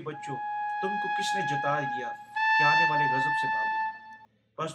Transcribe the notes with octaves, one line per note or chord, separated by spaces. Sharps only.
G#5
A5
A5